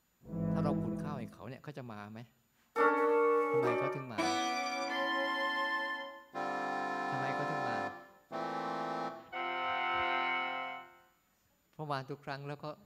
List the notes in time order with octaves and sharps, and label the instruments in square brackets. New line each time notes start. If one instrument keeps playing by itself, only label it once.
[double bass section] G#1 E3
[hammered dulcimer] C#4 D4 A4 [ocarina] A#4
[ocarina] A#4
[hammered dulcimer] D#4 D5 [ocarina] F#4
[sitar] B3 E4 [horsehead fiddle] C#4 [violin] D6
[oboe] A5 [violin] C6
[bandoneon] D3 G3 C4 F4
A#2 E3 A3 C4
[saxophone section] C3 F3 C4 F4 F#5